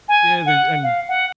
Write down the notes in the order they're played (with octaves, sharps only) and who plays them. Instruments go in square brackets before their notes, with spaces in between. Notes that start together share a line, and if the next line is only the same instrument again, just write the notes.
[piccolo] G#5
F#5
F5
F#5